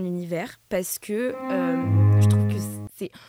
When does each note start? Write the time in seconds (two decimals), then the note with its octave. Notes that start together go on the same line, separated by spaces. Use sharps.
1.31 C4
1.86 G#2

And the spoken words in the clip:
univers parce que euh, je trouve que c'est.